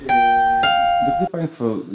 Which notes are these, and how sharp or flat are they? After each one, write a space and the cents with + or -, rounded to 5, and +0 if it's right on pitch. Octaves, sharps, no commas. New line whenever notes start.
G5 -5
F5 +5